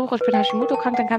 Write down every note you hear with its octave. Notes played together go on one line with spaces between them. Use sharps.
B4
G5
C#6
A#4
A5
F#5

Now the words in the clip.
hoch, ich bin Hashimoto krank, dann kann